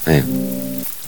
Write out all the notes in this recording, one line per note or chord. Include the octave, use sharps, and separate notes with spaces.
C#3 G3 C4